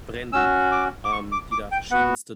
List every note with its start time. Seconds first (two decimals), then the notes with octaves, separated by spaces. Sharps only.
0.33 C#4 F#4 E6
0.72 D6
1.05 D6
1.12 C#6
1.32 D6
1.52 D6
1.72 G5
1.91 B3 F#4 F#5